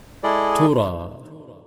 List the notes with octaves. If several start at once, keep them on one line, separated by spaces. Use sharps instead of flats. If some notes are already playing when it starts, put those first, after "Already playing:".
G#3 E4 G#4 A4 D5 D#5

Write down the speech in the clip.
ترى